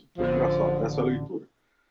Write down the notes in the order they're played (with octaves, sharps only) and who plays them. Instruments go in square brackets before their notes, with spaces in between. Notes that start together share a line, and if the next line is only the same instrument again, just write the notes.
[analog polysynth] A1 D3 [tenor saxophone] F3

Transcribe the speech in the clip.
primeiro assalto, essa é a leitura.